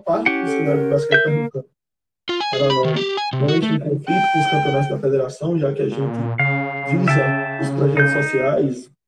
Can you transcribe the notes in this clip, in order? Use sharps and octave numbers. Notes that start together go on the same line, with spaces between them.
E4
C#4 G4 F#5
A4
A#4
E5 G6
A#3
F4
G#5
G#4
B5
D#3
G4
G#5
C3
F#4
A3
G5
A#2
C#3 F5
E5 G5 A5
D#4 G6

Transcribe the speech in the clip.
parte do cenário do basquete pernambucano. Ela não, não entre em conflito com os campeonatos da federação, já que a gente visa os projetos sociais,